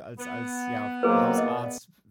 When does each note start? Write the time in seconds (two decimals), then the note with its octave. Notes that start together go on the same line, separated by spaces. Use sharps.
0.19 B3
1.03 F#3 A#3 C4 D#4 G#4 B4
1.38 A#2 D#5